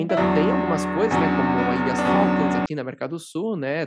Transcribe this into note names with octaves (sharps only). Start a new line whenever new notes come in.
E4
E2 D3 F#3 D4
E2 D3 F#3 C#4
B3
D4
E2 D3 F#3 C#4